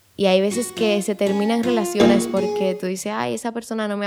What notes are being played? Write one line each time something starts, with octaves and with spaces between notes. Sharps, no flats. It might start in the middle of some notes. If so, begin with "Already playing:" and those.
F#4
F4
C#4
F4
A#2 G#3 D#4 F#4
G#4